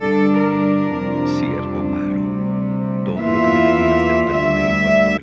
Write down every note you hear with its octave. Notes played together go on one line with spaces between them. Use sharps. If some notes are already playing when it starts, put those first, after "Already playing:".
Already playing: G2 D3 G3 D4 A4
A#4
F2 C3 G3 D4
D2 C3 G3
E2 E3 A#3 F4 E5
D2 D3 G3 E5